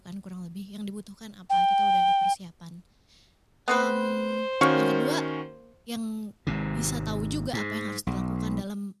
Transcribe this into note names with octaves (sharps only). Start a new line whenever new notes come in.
G5
B3 C4 B4 C5
D#3 A#3 C#4 F#4 C#6
G#1 G#2 C3
G#2
B1